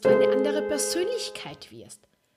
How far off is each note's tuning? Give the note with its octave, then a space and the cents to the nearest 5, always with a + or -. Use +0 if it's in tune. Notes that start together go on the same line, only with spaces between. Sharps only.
G#3 +5 A4 +0 C5 -25